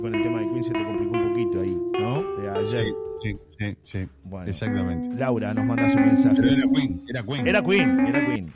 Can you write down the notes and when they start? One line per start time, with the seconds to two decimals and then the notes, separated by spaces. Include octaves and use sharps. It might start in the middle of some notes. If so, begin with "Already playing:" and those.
Already playing: F4
0.14 E4
0.75 E4
0.94 F4
1.14 F4
1.94 F#4
2.15 G4
2.55 A4
4.67 B3
5.57 C4
5.78 C#4
5.97 C4
7.39 B3
7.79 C4
7.99 C#4
8.14 D4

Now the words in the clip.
con el tema de Queen se te complicó un poquito ahí, ¿no? Eh, ayer. Sí, sí, sí, exactamente. Laura nos manda su mensaje. Pero era Queen, era Queen. Era Queen, era Queen,